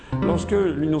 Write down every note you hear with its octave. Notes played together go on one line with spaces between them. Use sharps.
C3
G3
F2